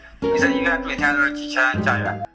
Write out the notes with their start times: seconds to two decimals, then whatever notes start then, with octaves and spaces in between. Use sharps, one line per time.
0.22 C#4 A#4
0.39 C4 C#4 B4
0.98 D4
1.74 G#2 G3
2.05 F5